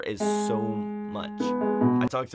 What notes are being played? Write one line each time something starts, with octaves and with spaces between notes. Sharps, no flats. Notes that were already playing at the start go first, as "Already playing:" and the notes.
G#3
B3
G#3
B2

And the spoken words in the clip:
is so much. I talked